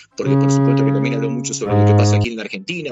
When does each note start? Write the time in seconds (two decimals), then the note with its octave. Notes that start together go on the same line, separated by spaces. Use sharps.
0.25 C#3
1.66 G#2